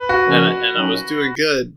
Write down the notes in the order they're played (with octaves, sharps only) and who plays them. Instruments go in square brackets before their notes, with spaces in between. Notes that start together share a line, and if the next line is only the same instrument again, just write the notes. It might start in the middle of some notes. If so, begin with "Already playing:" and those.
Already playing: [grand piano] B4
F#4
[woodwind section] F#2 C#3 F3 A#3 C#4
D#3 F#3 C#4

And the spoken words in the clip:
and I, and I was doing good.